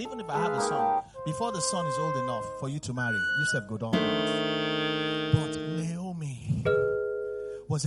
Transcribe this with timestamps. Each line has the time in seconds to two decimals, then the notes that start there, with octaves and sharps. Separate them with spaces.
0.05 A4
0.33 G#3 A4 B4 F5
0.57 A#3 D#4 G4
0.74 C#5 A5
1.16 C5
2.99 F#6
3.93 D#3 A3 D4 C5
6.65 G#4 B4 D#5 F6